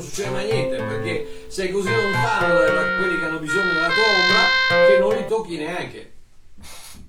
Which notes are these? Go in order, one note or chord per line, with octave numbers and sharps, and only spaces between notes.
C3
C3
A2
A#2 C5
B2
A#4
F3
F#3
A#4
C5
F#3
F3
G3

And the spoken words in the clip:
succede mai niente perché sei così lontano da, da quelli che hanno bisogno della tua ombra che non li tocchi neanche